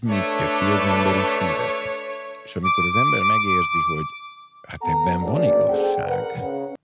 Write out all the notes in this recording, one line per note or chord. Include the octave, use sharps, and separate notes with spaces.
A3 D4 A4 B4 C#5
D6
B3 A4 F#5 A5 A#5
F#1 A#2 A3 C#4 D4 D5
G#4 A4 C5 F#5 G5
A#4 B4 F#5
C#3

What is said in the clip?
nyitja ki az emberi szívet. És amikor az ember megérzi, hogy hát ebben van igazság,